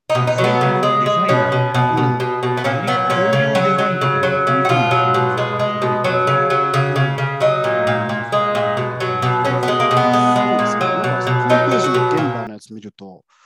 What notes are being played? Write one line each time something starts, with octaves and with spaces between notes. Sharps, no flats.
D#4
B2
D#4
F#3
B3
C#3
G#3
G#3
B2 C#4
B2
B2
B2
B2
B2
B3
A#2 C#4
F#3 B3
A#2 C#4
C#3
F#3
F#3
C#3
F#3
C#3
F#4
B2 F4
F#3
B2
G#3
G#3
B2
F#3
C#3
F#3
C#3
C#3
C#3
F#3 D#4
A#2
A#2
A#2
G#3
A#2
B2
F#3
B2
B2 C#4
B3
G#3
A#3
B2
B3
G#3
G#3
A#2
F#3
B2
B2
F#3 D#4
F#3
F#4
B2
A#2